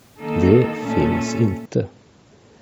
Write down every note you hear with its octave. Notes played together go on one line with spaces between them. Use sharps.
D#3 A#3 D#4 A4
A#2 A3 C#4 A4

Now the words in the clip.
Det finns inte.